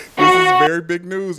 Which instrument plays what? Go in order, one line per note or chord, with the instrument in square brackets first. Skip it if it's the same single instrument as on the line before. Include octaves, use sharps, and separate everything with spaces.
[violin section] F#4